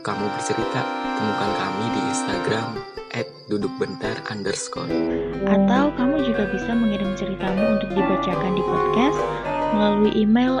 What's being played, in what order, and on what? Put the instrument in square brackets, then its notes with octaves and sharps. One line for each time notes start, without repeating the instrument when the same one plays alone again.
[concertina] C4 D4 F4 A#4 C5 G5
[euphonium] E2
G3
[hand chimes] G4 C#5
[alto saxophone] B3 [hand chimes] G6
[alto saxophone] C#5
F3
[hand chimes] C#5 [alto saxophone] D#5
[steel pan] C#4 A5 [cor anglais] D4 [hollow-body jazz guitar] E4 G4
[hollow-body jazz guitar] D#3 [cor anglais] C4 [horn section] G#4
[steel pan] F#4
[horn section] A#2
[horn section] D4 [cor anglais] D#4 [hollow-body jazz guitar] C#5 D#5 A5